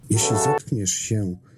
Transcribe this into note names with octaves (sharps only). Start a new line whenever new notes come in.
E2 C#3 E3 F#4 A4